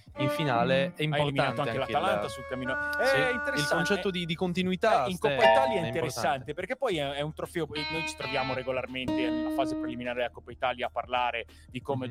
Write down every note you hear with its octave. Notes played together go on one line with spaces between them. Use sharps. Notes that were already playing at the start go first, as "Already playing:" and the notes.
D4
F3
C#5
D4
E5 G5 A#5 A6
D#4
A3
D#4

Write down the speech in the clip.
in finale. È importante anche, anche l'Atalanta il, sul cammino. È sì, il concetto di, di continuità eh, in Coppa Italia è, è interessante perché poi è, è, un trofeo. Noi ci troviamo regolarmente nella fase preliminare della Coppa Italia a parlare di come mm-hmm.